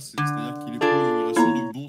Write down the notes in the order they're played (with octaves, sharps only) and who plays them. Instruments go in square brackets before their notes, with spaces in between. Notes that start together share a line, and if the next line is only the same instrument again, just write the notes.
[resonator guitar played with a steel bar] D3
[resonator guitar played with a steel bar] D4 G#4 D5 [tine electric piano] F4 A4
[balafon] A#3 B3 E4 [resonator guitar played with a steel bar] C#5 A#5